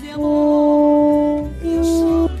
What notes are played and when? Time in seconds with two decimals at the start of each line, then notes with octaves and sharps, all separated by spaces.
0.16 D4
1.64 E4